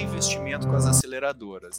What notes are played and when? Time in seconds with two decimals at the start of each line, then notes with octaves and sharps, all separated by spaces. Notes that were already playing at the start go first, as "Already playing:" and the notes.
Already playing: F2 C3 G3
0.57 E2 C3